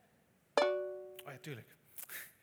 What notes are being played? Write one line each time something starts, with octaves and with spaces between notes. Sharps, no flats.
F#4 D5